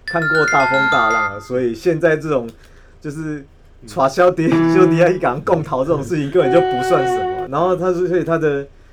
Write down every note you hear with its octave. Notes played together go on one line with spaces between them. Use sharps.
A6
F6
F#6
C7
A5
F6
D#6
C7
E3
F#4